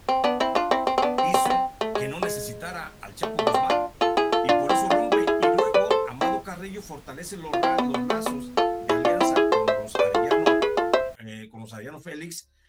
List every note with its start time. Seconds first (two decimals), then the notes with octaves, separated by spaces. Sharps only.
0.09 C4
0.24 B3 D4
0.40 C4 E4
0.55 D4 F4
0.71 C4 E4
0.87 C4
0.98 C4
1.02 B3 D4
1.18 C4
1.34 C4
1.45 B3
1.50 C4
1.81 A3
1.95 G#3
2.23 G#3
3.23 A3
3.39 A3
3.47 D4
3.54 C4
3.70 D4 F4
4.01 F4 A4
4.17 E4 G#4
4.32 F4 A4
4.49 D4 F4
4.69 C4 E4
4.90 D4 F4
5.12 E4 G#4
5.27 E4 G#4
5.43 F4 A4
5.58 A4 C5
5.74 B4 D5
5.91 A4 C5
6.21 C4 E4
7.53 F4
7.63 C4 E4
7.78 B3
7.94 B3
8.10 A3
8.26 B3
8.57 F4 A4
8.89 E4 G#4
9.05 D4 F4
9.20 C4 E4
9.36 E4 G#4
9.52 A4 C5
9.68 C5 E5
9.95 C5
9.99 B4 D5
10.15 F4 A4
10.31 E4 G#4
10.46 E4 G#4
10.62 G#4 B4
10.77 F4 A4
10.93 C5 E5